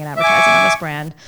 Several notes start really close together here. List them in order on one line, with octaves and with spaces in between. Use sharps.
E5 D6 G#5 C#6